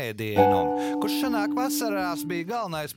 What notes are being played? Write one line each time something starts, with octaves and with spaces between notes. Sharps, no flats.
D4 B4 F#5 G#5